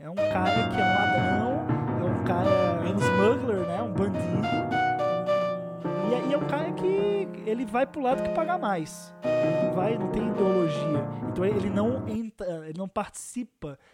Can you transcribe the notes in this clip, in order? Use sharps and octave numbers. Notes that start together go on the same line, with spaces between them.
G#2 D#5
F#2
G#2
F5
F#2 A#2
G#2 F#5
F#2
G#2
F#2 A#2
G#2 B2
B2 D#3
A#2 D3
G#2 B2
F#2 A#2
G#2 B2
G#2
F#2 A#2 D5
G#2
G#2 B2
F#2 A#2 B4
D5
G#2
F#2 A#2
G#2 B2 D#5
A#2 D3
F5
B2 D#3
B2 D#3 F#5
D5
D5
D3 F3 D5
D#3 F#3
D#3 F#3
D3 F3
D#3 F#3
D#3 F#3
F3 G#3
F3 G#3 D#5
B2 D#3 D#5
D3 F3
B2 D#3
D3 F3
D#3 F#3
A#3
F3 G#3
B3
F#3 A#3 D5
F3 G#3
A#2 D3
G#2 B2
F#2 A#2
G#2
G#2
F#2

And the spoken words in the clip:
É um cara que é um ladrão, é um cara. É um smuggler, né? Um bandido um, um e, é, e, é um cara que ele vai pro lado que paga mais. Ele não vai, não tem ideologia. Então ele não entra, ele não participa